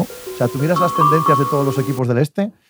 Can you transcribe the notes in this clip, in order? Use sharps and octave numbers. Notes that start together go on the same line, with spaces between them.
B4
F#4
F#4
B4
C#4 C#6 E6
B4 C#6
B5 D6
F#4
D4 C#6 E6
B4
G4
D4